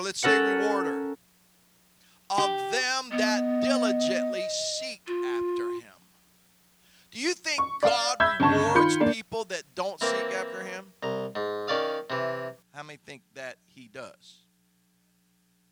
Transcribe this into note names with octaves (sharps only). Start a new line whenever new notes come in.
C#4 A4 A#4 F#5 C#7
G4
B3 D#5
F4
C#6
D5 F5
E5 B5 E6 G6 G#6
G1 C#2 A5 C#6
D#3 F4 B5 C6 G6 C#7
A#3 D4
E3 A#3 C4
C2 A#5
G#2
D#3 C#4 D5 F5 D#6
C3 E3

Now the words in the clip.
Let's say rewarder of them that diligently seek after Him. Do you think God rewards people that don't seek after Him? How many think that He does?